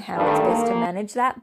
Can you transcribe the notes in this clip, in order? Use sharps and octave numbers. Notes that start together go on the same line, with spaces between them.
G2 D#3 A3
A#3